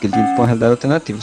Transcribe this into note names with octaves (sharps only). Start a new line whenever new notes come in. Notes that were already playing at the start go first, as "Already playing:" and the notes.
C#4 F#5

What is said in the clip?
que ele tinha ido pra uma realidade alternativa.